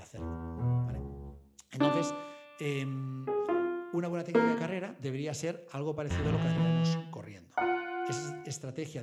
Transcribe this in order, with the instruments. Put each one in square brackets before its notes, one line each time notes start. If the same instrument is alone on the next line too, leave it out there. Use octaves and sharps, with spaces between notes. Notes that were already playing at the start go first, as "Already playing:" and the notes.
[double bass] E2
B2
C#2
[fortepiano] D4
G#4
F4
A#3
[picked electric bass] F2
A1
E3
E3
[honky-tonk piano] F4 F#5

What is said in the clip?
hacerlo. ¿vale? Entonces, em, una buena técnica de carrera debería ser algo parecido a lo que haríamos corriendo. Esa estrategia